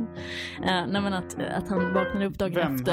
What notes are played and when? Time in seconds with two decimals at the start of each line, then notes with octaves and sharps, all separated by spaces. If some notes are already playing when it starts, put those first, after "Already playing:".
Already playing: F2 D3 F3
0.17 F2
0.57 D3 F3
0.97 F2
1.36 D3 F3
1.76 F2 B4
1.96 C5